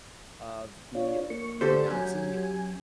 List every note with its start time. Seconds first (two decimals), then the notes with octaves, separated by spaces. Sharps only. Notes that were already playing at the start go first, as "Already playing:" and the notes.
0.95 D4 F4 C#5
1.30 A#3 C#6
1.61 D3 G4 A4 C5
1.90 F#2 F#3 G#5